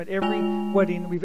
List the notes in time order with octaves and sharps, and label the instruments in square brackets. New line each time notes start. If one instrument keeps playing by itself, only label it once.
[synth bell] G#3 F4 G#5 F7